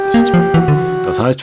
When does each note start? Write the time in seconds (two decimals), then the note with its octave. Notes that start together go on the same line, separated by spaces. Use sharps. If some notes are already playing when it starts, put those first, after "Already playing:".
Already playing: G4
0.14 A#3
0.34 F3
0.54 E3 F#4
0.68 D3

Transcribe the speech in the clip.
ist. Das heißt